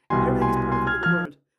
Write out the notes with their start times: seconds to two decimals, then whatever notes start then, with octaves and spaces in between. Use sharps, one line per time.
0.10 C2 B2 G3 G#5 C6
0.42 G#5 C6
0.57 G#5 C6
0.72 G#5 C6
0.87 F6 G#6
1.03 F3 F6 G#6